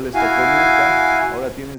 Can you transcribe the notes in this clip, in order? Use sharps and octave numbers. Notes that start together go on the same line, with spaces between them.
E4 F#4 F5 G#5